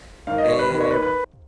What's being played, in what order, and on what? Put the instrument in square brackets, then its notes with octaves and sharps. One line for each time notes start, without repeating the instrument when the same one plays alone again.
[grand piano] G#2 D#3 F5
D#5
C#5
B4
D#2 D#3 B4
C#5
B4
B4